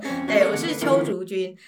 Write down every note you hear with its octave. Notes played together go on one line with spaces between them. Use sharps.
F2 C4 C#4
A3 C#4 F#4
A3 A#3 A4 F#5
E2 D3
B4
D3 D#3 F3 A#3 C#4 E4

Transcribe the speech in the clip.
对，我是邱竹君。